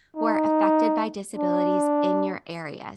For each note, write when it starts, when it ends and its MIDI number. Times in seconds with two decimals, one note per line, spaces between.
0.17 1.14 63
1.36 2.34 62